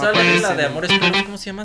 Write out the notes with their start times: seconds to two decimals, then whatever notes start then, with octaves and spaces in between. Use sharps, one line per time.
0.15 F3
0.90 G3
1.02 F3
1.14 G3